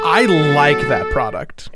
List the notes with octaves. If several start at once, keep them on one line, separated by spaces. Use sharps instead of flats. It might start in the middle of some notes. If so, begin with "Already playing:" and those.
Already playing: A4
A2 F#3 B3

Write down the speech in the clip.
I like that product.